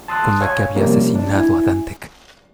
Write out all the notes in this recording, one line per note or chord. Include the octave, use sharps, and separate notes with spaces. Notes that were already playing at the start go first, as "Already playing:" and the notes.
A5 C6 D#6 E6 F#6
C#5 F5 G#5 C#6 G#6
C3 F3 G3 A#3 C#4
D4
E4 G#5